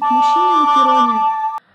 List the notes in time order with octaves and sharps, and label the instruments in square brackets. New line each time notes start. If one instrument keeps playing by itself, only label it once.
[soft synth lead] A5 [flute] D6